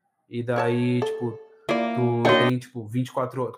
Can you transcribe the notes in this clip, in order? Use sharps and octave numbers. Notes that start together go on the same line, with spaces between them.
C4 C#5 A5
A4
A#3 E4 F4 D5
D#3 A#3 D4 E4 F#4 C#5 D#5 G5